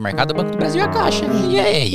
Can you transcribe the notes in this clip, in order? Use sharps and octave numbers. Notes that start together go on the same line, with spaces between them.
D#3
G#3
D#3
F#2
G#3
C3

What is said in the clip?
o mercado é o Banco do Brasil e a Caixa. E aí?